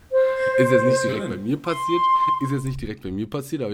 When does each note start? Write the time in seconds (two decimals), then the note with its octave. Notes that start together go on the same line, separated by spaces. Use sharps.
0.11 C5
1.66 C6